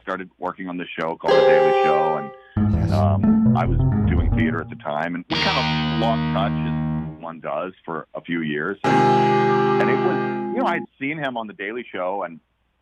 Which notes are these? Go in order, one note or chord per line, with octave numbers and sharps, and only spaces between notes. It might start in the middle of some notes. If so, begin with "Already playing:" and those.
G4 G#4 C5
G#2
E2
G2
A3
B2
F1
C3
G#2
D#2
F1
A#2
D#2 A#4
C3 D#3 G#3 C4 F4 G4 G#5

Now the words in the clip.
started working on this show called The Daily Show, and yes. um, I was doing theater at the time, and we kind of lost touch as one does for a few years, and and it was you know I had seen him on the Daily Show, and